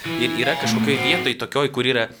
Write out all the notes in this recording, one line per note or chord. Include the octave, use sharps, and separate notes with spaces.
E3
F5 G#5
A#2 A3
C4 F#4